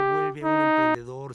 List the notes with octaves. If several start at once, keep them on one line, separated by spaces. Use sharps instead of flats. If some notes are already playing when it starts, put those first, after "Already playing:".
Already playing: G4
D#4